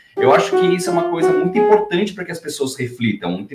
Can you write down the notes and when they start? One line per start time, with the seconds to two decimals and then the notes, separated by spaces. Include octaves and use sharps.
0.17 G4
0.53 F#4
0.87 F4
1.22 F#4
1.56 G#4